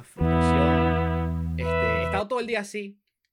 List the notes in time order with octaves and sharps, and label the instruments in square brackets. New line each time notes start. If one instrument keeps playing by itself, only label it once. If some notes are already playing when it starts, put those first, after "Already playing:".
[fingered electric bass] E2 [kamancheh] B3 E4
[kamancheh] B4 E5